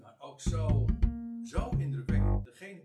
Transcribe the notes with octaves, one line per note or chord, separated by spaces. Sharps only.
G#1
A1
A#3
A#3
C4
C#3
G1